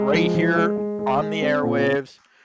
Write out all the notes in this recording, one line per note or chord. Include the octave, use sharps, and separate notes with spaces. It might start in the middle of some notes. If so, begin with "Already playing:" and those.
Already playing: G#3
F3
F3
G#3
G#3
G#3
G#3
C4
A#2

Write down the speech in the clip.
Right here on the airwaves,